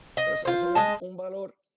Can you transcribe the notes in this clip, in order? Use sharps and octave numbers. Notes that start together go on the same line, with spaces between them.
D#5
F4 C5
G#3 D#5 A5